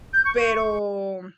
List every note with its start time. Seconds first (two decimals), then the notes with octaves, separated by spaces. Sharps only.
0.13 G6
0.25 C#6
0.36 C#6